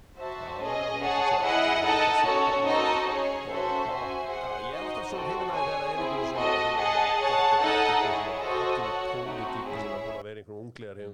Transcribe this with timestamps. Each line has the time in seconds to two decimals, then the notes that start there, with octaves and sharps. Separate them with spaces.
0.18 F#4 C5 E5 A5
0.59 C#4 G#4 D#5
1.01 G#4 C#5 F#5 A5
1.42 E4 G#4 D#5 F#5
1.82 D#4 A4 D#5 F#5 A5
2.24 C#4 F#4 A4 C#5
2.65 C4 D#4 F#4 A4 D#5
3.06 C#4 G#4 C#5
3.47 C#4 F#4 A4 C5 E5
3.89 F#4 C5 E5 G#5
4.30 G#4 C5 F#5
4.71 D#4 F#4 C5 D#5
5.12 C4 F#4 A4
5.53 G#4 C#5 G#5
5.95 C4 E4 G#4
6.36 F#4 A4 D#5
6.77 G#4 D#5 F#5 A5
7.18 G#4 C#5 F#5 A5
7.60 D#4 A4 D#5 F#5 A5
8.01 E4 G#4 C#5
8.42 F#4 A4 C5 D#5
8.83 F#4 C#5 F#5
9.24 A3 C4 D#4 F#4
9.66 E4 G#4 C#5 E5